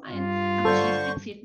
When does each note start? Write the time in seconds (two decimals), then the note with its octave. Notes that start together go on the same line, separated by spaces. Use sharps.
0.12 G2 F4
0.65 D3 A4 C5 C#6